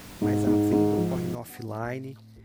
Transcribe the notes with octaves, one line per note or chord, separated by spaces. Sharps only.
G#2
G#2
G#2
F3